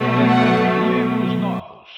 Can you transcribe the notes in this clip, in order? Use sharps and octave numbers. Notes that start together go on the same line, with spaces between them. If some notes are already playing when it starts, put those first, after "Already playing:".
Already playing: B2 F#3 A3
F#5